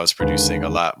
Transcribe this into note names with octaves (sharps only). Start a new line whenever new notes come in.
D#2 D3 G#3 B4